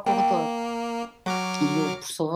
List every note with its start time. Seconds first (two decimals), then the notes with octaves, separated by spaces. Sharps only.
0.06 A#3 G5
1.26 F#3 F#4 D6 F6